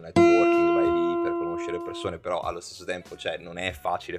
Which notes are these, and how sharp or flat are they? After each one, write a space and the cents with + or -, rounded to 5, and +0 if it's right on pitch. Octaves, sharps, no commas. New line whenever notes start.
F4 -35